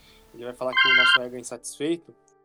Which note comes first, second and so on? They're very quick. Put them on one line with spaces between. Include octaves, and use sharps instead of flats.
C6 G6 F6